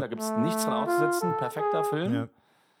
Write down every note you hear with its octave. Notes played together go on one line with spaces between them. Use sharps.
A3
F4
A4
G#4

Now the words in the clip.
da gibt's nichts dran auszusetzen. Perfekter Film. ja.